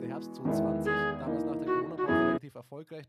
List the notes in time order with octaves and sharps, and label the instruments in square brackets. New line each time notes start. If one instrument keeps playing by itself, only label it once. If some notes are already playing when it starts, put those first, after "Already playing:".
Already playing: [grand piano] E3 G#3 B3 F#4
E2 D#3 G#3 B3 E4
[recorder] G#4
[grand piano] E3 A#3 D#4
[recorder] F#4
F#4
[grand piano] F#2 E3 B3 E4 [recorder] G#4